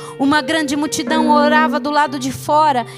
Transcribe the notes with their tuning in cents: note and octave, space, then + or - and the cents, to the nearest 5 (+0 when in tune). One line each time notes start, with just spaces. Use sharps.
B3 -25 C#5 +15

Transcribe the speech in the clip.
uma grande multidão orava do lado de fora.